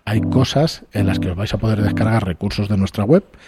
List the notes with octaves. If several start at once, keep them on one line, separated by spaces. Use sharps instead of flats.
G2 E3 B3 D4
G2 E3 B3 D4
G2 E3 B3 D4